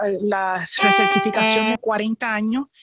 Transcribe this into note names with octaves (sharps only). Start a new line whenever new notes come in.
G4
A3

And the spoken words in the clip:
la recertificación de 40 años